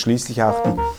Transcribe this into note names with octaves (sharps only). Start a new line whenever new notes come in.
A#3
F3 C#4 D4
D2 A#4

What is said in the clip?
schließlich auch die